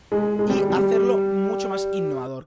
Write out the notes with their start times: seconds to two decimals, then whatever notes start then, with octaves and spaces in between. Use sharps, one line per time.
0.12 G#3
0.39 G#3
0.50 G3
0.70 G3